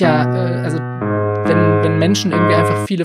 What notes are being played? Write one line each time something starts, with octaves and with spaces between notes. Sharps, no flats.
B2
G#2
G#2
G#2